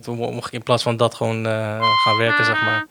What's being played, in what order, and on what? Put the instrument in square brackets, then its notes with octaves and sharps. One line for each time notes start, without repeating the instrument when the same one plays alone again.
[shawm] C6
D4
D#4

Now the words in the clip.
Toen mo- mocht ik in plaats van dat gewoon eh, gaan werken, zeg maar.